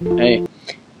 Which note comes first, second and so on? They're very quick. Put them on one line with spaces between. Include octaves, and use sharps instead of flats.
F3 A4 F4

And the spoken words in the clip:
إيه.